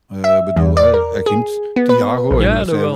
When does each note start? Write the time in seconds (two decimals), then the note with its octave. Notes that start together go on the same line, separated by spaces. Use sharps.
0.24 E5
0.56 E2
0.77 D5
0.94 A#4
1.26 G#4
1.76 B3
1.89 B4
2.31 A#1